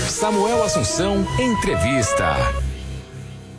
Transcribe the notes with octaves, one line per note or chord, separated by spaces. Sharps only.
A#4
D#5
E4
B5
E5
C#5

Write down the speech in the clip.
Samuel Assunção, entrevista.